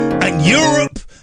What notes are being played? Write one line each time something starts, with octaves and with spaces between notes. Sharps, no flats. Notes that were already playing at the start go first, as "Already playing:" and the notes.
Already playing: C#3 A#3 D#4
F2
F2
C#3
C#3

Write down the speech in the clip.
and Europe